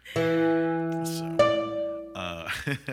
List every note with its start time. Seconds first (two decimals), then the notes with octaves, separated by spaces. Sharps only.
0.16 E3
1.39 D5